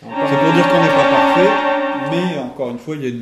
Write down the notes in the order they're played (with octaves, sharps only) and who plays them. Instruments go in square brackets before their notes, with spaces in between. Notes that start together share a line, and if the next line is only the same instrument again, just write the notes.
[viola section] C#4 D4 C#5 G5 A5 A#5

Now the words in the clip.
C'est pour dire qu'on n'est pas parfait, mais encore une fois, il y a une